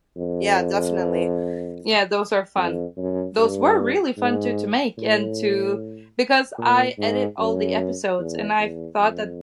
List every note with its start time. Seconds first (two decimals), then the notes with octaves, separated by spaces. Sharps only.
0.16 F2
2.57 F2
2.97 F#2
3.37 G2
4.17 G#2
4.98 A2
6.58 A#2
6.98 G#2
7.39 F#2
8.19 E2
8.59 E2
8.99 F2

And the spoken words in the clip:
Yeah, definitely. yeah, those are fun. Those were really fun too to make and to because I edit all the episodes and I thought that